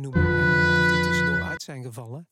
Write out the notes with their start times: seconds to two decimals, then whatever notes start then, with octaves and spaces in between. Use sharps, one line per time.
0.15 F2 D3 F3 B4